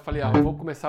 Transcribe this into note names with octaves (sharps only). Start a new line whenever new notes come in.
C3
A2
D3
D3